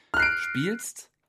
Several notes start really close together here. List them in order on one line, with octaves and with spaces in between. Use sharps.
F6 F#6 C7 D7